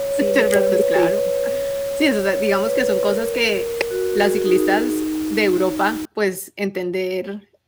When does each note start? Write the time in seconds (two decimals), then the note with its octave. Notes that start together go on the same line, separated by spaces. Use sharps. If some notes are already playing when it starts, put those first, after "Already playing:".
Already playing: C#5
0.18 B4
0.49 B4
0.60 C#5
2.25 C#5
2.66 B4
3.07 A#4
3.91 F#4
4.18 G#4
4.45 D#4
4.74 D#4